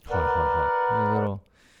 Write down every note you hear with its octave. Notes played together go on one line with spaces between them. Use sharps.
A#4 B4 D5 F#5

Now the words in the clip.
Hi, hi, hi. It was a little